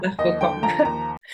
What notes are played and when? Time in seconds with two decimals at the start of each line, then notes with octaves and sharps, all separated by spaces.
0.19 D#2 D#5
0.41 D3 G5
0.63 F3 A#5
0.85 D#2 A#5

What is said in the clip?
nachbekommen.